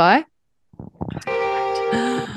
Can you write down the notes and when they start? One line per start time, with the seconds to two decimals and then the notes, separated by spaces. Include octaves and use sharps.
1.27 G4 A#4 C5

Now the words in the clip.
Can't Wait.